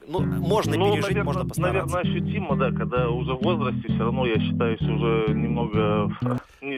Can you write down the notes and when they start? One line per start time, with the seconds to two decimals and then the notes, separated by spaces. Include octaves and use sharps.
0.18 E1 E2 C#3 F#3
0.64 A1 A2 E3
1.10 D2 C3 F3
1.56 F1 E2 C#3 E3
2.03 F#1 F#2 D#3 G3
2.49 D#2 D#3 G3
2.96 D2 C#3 E3
3.41 F1 E2 B2 G#3
3.89 E2 C#3 F#3 A3
4.34 G2 E3 G#3 B3
4.80 D2 D3 F#3
5.27 D#2 D3 F#3 A3
5.73 A#1 G#2 E3 G#3
6.22 B2